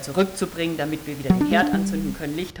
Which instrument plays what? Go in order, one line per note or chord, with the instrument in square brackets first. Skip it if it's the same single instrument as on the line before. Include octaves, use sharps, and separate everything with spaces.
[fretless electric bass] F#3
D4
G#3
D4
G3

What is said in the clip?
zurückzubringen, damit wir wieder den Herd anzünden können, Licht